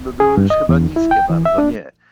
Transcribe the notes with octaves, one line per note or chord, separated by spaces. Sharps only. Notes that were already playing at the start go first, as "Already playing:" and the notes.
G#4
G2
D#5
E2
E4
G5
E3
E5
D4